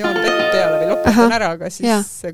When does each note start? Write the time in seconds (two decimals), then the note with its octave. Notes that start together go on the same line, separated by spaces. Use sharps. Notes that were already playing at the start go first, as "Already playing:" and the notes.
0.04 F4
0.16 A4
0.27 D#5
0.39 F4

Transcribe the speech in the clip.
joon vett peale või loputan ära, aga siis ja.